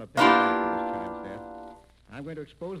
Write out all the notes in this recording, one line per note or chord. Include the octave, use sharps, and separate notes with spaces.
A#3 B3 D4 E4 F4 G4